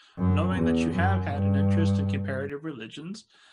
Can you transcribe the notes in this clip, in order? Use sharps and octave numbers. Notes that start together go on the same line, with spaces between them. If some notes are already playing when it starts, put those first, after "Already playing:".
F#2
E2
F#2
G2